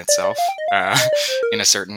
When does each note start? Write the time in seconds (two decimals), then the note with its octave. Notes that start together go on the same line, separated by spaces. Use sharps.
0.09 D5
0.24 D5
0.38 F5
0.48 G5
0.58 D#5
0.68 F5
0.98 D#5
1.13 D5
1.28 C5
1.43 A#4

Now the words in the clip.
itself uh, in a certain